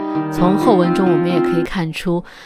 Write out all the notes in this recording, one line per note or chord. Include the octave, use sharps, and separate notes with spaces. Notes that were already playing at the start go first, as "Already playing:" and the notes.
Already playing: G3 D#4
D#3
G3 D#4
F3
C4 F4
F3
C4 F4